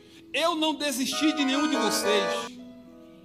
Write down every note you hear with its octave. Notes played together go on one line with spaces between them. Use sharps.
D#5 F#5 F6
F#5 B5 C6
D#4 D#6 F#6 G6
A3 D#4 A#4 C#5 G#5 F#6
A#3 B4 D5 G#5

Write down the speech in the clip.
Eu não desisti de nenhum de vocês.